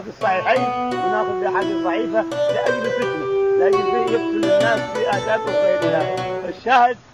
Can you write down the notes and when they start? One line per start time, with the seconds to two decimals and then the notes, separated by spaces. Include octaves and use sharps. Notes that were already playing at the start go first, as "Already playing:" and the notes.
0.21 A3
0.56 B3
0.91 F#4
1.62 E4
2.31 D4
2.49 B4
2.66 C5
2.84 B4
3.02 G4
3.73 F#4
4.07 E4
4.43 D4
4.60 D4
4.77 A4
4.95 B4
5.13 A4
5.47 D4
5.82 E3
6.00 F#3
6.17 F#3